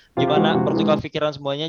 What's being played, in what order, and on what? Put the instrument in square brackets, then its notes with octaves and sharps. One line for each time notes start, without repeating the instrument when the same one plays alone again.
[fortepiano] C3 F4
G4
E3 G#3 F#4
C3 F#4
E3 G#3